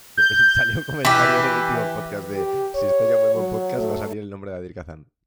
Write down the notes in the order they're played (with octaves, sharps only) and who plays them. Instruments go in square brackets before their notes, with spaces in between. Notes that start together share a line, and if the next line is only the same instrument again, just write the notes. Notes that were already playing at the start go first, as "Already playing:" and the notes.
[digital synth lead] G6
[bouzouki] E3 G4
[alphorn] G4
C#5
F#3
A3